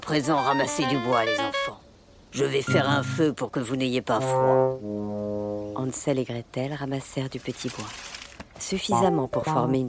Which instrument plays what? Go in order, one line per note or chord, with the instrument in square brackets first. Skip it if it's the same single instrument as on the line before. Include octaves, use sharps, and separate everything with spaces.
[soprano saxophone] D4
G5
A#5
D4
C4
F4
C#5
D5
C#4
C#5
[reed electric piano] G#2 C3 F6
[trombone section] C3
G#2
[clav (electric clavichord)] A#2
G4
D5
D#3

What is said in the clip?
présent, ramassez du bois, les enfants. Je vais faire un feu pour que vous n'ayez pas froid. Hansel et Gretel ramassèrent du petit bois, suffisamment pour former une